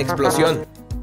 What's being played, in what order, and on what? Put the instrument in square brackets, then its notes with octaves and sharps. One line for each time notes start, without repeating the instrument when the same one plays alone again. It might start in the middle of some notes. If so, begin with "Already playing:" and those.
Already playing: [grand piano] C3
[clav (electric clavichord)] F3
[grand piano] D#3 A#3 D#4 [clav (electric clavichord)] F#3
[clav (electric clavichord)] C#3
D#3